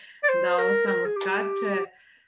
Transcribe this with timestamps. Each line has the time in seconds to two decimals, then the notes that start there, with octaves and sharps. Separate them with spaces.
0.24 D5
0.29 C5
0.58 A#4
0.87 A#4
1.06 G#4
1.16 G4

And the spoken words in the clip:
da ovo samo skače,